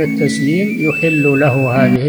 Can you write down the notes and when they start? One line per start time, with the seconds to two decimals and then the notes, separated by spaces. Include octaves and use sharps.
0.04 A3 C#4 C#7
0.18 C#7
0.26 B6
0.47 C#7
0.69 D7
0.80 D7
0.90 E7
1.34 E7
1.76 G3 B3 D7